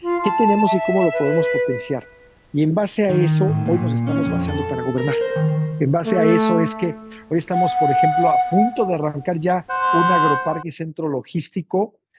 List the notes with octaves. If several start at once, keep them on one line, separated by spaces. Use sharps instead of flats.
F4
A5
E5
B4
D#3
A2
A#2
C#4
F2
A4
A#4
C5
D#3
A3
F#5
C5 F#5